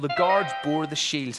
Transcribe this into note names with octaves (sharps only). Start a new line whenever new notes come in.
F5
E5
C5
D#5
G5